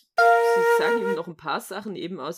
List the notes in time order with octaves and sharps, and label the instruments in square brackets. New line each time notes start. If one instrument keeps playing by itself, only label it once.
[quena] A#4 [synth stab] F5